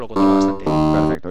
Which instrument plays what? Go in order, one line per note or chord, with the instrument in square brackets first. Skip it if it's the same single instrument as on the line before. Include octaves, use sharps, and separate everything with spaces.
[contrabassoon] G2
D#2